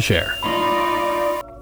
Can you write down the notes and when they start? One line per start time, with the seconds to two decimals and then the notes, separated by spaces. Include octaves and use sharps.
0.13 F7
0.43 D#4 F4 D5 B5 C6